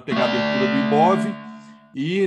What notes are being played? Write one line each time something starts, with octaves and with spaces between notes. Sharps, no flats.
A3 D5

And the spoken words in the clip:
pegar a abertura do Ibov. E